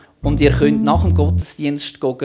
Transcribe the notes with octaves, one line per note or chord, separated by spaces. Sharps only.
A1
B1
A3
E2
F2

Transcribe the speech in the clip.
und ihr könnt nach dem Gottesdienst